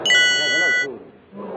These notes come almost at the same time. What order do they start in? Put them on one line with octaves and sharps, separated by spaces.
F#7 B6 F#6